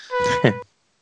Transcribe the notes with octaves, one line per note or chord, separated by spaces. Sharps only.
B4